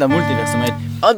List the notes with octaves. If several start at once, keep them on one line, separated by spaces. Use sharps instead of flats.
G#2 D3 A#3 D4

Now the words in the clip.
למולטיברס, זאת אומרת, עוד